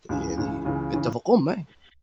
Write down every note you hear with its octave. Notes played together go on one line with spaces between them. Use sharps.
C#2 C#3 E3
C#2 C#3 E3
C#2 C#3 E3
C#3 E3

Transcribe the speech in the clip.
يعني يتفقون معي.